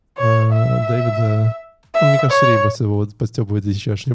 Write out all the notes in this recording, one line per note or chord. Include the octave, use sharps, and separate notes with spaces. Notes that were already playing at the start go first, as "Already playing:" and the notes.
C#5
E5
E5
C#5